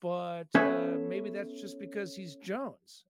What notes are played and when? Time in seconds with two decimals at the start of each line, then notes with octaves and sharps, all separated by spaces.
0.55 B3 C#4 A4 B4 E5 G#5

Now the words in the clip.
but uh, maybe that's just because he's Jones.